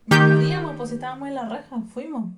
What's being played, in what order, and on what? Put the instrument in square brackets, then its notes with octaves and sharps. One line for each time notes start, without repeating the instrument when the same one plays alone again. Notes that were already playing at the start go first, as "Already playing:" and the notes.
[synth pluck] D#3 G4 G6